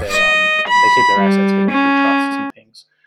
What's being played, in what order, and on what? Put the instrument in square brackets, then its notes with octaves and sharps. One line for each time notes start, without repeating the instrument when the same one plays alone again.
[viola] D#5
B5
G3
C#4